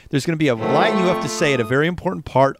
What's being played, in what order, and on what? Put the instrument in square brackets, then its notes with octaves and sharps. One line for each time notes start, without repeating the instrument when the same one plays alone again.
[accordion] D#3 F3 F#3 [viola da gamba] A3 F4
[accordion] F2 G5 C#6
D#6